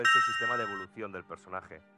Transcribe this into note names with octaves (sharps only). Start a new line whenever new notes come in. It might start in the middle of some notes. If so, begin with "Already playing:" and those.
E6 G6 A#6 F7